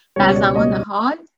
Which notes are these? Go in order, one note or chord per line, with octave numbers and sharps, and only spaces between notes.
C#2 B2 G3 C#5
D5
D#5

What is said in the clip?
در زمان حال